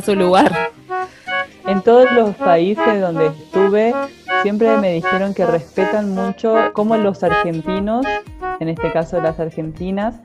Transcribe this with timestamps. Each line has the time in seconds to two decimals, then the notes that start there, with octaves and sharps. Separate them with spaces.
0.15 D#4
0.52 A#4 E5 G#5
0.90 F#4
1.27 C#5 F#5
1.65 F#4
2.03 C#5 F#5
2.40 C#4
2.77 E4 G#4
3.15 C#4
3.53 E4 G#4
3.91 C#4
4.28 F#4 C#5 F#5
4.66 C#4
5.03 F#4 C#5 F#5
5.41 A#3
5.78 D#4 G#4
6.16 A#3
6.53 D#4 G#4
6.91 D#4
7.28 G#4 D#5 G#5
7.66 D#4
8.04 G#4 D#5 G#5
8.42 F#4
8.78 A#4 E5
9.16 F#4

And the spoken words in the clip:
su lugar. En todos los países donde estuve, siempre me dijeron que respetan mucho cómo los argentinos, en este caso las argentinas,